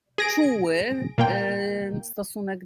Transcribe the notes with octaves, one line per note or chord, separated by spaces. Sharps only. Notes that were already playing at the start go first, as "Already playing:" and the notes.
G#4 A#6 D7
A#2 A#3 G5